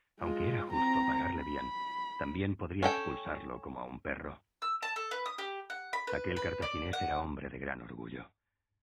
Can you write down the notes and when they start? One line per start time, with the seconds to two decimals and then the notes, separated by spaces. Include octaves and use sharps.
0.20 G#3 F4
0.71 C4 A#5
1.36 B5
2.83 C#4 A4 G5
4.62 E6
4.82 A5
4.96 A4
5.11 B4
5.26 D#6
5.38 G4
5.70 F#5
5.93 B5
6.07 B4
6.36 B4
6.62 D5
6.93 F#5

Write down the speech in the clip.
aunque era justo pagarle bien, también podría expulsarlo como a un perro. Aquel cartaginés era hombre de gran orgullo.